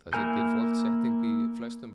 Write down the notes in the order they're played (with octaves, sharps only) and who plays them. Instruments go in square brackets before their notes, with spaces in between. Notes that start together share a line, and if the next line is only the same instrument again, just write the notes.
[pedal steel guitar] A#3 E4 A#4 G#5 G6